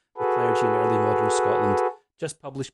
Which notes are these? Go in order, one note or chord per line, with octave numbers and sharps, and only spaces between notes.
F#4 G#4 A4 B4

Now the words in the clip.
The Clergy in Early Modern Scotland, just published